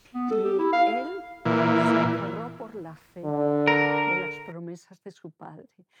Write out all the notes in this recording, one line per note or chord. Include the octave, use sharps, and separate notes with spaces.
B3
A4
G4
E4
F5
A#2 E3
D3
A#4